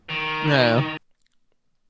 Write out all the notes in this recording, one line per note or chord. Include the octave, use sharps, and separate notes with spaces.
D#3